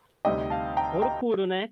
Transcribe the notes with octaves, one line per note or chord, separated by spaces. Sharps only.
D2 C3 G3 C4 D#4 D#5 G5
F5 A5
G5 A#5
G5 A#5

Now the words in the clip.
Ouro puro, né?